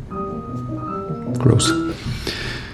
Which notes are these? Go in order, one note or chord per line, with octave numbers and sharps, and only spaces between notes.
G3 D#6
A#3
B2
D#4
D#6
G3 E6
A#3
B2
D#4
E6
E3 F6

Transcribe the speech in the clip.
Gross.